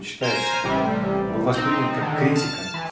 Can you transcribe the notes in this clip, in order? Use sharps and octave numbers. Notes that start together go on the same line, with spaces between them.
A#4 C5 G#5 A#5
A1 C3 G3
C4 D#4
D3 D#3
A5 F6
E3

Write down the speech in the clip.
читается, был воспринят как критика